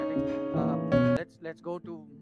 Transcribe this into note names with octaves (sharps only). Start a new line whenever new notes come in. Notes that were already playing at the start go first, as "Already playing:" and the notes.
Already playing: C#4 D#4
C#3
E3 A#3
B2 C#4